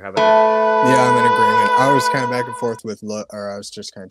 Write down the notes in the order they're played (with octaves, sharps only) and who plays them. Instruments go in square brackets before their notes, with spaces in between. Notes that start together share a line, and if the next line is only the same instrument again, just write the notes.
[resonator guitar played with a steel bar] A3 [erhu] B4